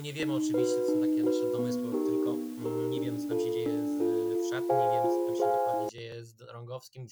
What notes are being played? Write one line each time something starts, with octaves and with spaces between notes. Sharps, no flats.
D#4
F#4 B4
D#4
F#4 B4
B3
D#4 G4 A#4
B3
D#4 G4 A#4
D4
F4 A4
D4
F4 A4
F4
G#4 C5 F5 G#5
F4
G#4 C5 F5 G#5
E4